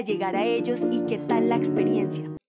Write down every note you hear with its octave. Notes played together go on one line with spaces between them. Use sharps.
F3
A#3 D4 F4
F3
A#3 D4 F4
D3
F#3 A#3 D#4 F#4
D3
F#3 A#3 D#4 F#4
D#3